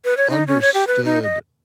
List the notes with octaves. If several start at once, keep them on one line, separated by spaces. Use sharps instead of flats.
B4
C#5
D#4
C#4
C#5
G4
B4
D#4
D#5